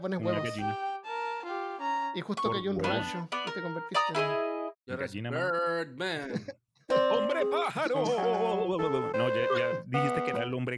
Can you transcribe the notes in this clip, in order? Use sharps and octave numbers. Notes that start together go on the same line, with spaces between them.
D#5
G4 G5
A#4 A5
F4 G4
C#4 A#5
C#6
B3 D4
B3 D5
A#4
D5 A#5 D#6
E4 G#4 C5 D#5
C4 D5
G#4
D#3
F#3
A4
C5
B3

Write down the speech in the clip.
pones Una huevos. gallina. Y justo Por cayó un huevón. rayo y te convertiste en. Gallina, man. Birdman. ¡Hombre pájaro! No, ya, ya dijiste que era el hombre